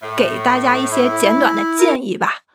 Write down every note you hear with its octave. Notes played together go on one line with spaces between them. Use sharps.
A2
E4
A#4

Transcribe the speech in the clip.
给大家一些简短的建议吧。